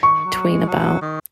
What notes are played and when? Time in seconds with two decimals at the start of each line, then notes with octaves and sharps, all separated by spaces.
0.03 D#3 C#6
0.25 F#3
0.47 G#3
0.68 F#3
1.02 D#3